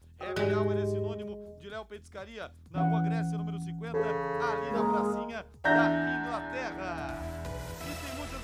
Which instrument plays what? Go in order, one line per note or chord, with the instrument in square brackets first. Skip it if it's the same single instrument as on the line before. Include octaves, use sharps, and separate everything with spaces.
[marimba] F#4 [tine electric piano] C#5 G5
[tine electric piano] G#2 G4 A#6 [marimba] F#3 D5 [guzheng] G#3
[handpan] E3 C#4 F#5
[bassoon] C#3 [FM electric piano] A4
[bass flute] G#3 [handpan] A#3 A#4
[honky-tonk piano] E2 D4 E5 A#5 G6 A#6